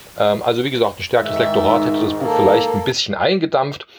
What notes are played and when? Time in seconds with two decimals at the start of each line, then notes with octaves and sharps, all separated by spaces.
1.23 G#2 D#3 E5
2.21 A#3 A4